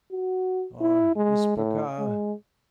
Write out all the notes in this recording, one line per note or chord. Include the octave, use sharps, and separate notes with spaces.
F#4
E4
G#3
A2
G#3